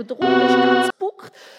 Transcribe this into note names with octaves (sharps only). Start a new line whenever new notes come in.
C3 B3 F#4